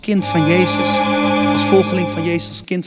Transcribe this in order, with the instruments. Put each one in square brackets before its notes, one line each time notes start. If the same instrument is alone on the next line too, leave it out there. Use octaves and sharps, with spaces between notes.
[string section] G#2 D4 C5 G#5 D6